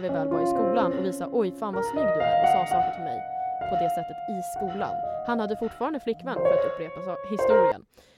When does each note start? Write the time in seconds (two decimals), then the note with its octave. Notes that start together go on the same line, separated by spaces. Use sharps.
0.09 C#4
0.31 F4
0.55 C4
0.79 C#4
1.73 A#4
1.96 D#5
2.20 F5
2.44 F#5
2.71 F#5
3.61 F5
4.56 F#5
4.79 F5
5.03 D#5
6.36 C5
6.45 C#5
7.39 C5
7.50 A#4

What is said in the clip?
vi väl var i skolan och visade oj fan vad snygg du är och sa saker till mig på det sättet i skolan. Han hade fortfarande flickvän Mm. för att upprepa historien.